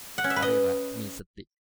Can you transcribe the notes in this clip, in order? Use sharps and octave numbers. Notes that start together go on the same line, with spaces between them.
F#5
C#4
E5
B4
D#5